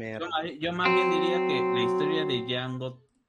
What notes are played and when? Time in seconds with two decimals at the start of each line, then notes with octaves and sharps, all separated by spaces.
0.85 F#3 C4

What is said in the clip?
Yo, más, yo más bien diría que la historia de Django,